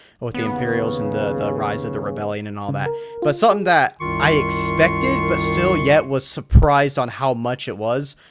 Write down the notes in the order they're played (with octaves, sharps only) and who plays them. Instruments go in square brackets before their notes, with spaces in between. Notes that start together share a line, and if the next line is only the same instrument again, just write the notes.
[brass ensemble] D#2 C#3 [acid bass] B3
[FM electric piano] C#3
A#4
F4
G#4
[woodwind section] C2 F#2 D#3 F4 C6 C#6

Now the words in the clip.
with the Imperials and the the rise of the rebellion and all that. But something that I expected, but still yet was surprised on how much it was,